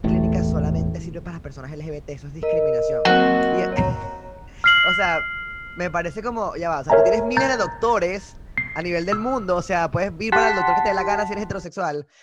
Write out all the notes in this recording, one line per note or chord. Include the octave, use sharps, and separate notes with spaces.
E1 A1 A2
A#4 D#5
F#3 A#3 C4 F#4
C#5 A#5
F6 C7 F#7
A#4 C#5 E5 G#5 A#5
A#5 G6 A6
C7
E6
G4 F#5 A5 C6 B6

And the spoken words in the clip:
clínica solamente sirve para las personas LGBT, eso es discriminación. Y, o sea, me parece como, ya va, o sea, tú tienes miles de doctores a nivel del mundo, o sea, puedes ir para el doctor que te dé la gana si eres heterosexual.